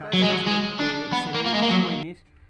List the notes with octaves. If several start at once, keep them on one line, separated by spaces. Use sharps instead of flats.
F#3
G#3
F#3
G#3
D4
B3
A#3
A#3
G#3
A#3
F#3